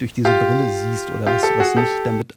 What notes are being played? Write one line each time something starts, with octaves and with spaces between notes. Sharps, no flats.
F4 G4
F4 G4
G4 A4
F#4 G#4
G4 A4